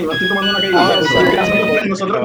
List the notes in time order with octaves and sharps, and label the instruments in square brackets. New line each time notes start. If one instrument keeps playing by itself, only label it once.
[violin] G#6
F#6
F#6
B5
D#5